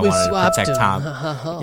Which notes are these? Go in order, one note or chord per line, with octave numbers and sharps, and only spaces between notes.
E5 E6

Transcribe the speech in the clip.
We wanted to protect him." Tom."